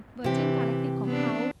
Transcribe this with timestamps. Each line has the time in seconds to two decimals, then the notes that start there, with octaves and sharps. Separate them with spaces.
0.24 C3 E3 G4
1.06 B3 C4 D4